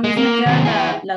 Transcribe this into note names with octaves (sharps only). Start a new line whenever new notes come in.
G#3
A#3
D#2 C3
E4 G#4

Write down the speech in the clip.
mí sí me queda la, la